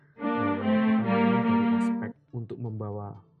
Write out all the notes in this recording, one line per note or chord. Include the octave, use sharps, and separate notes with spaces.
A#3 D4
A3 C4
G3 A#3
G3 A#3